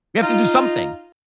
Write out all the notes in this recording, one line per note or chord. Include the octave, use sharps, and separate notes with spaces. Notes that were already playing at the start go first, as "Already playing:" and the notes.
D#4 F4